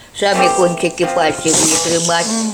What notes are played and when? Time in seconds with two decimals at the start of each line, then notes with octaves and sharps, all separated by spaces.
0.34 E3 A3 C4 G4
1.03 F3 C4 F4
1.72 E3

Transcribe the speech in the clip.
самі кончики пальців її тримати.